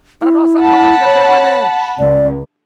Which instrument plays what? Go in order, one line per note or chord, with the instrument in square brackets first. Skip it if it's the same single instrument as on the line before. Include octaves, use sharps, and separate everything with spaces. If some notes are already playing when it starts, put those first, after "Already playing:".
[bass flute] E4
[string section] F#5 A5 B5
[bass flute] C#5
[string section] C#2 [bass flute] D5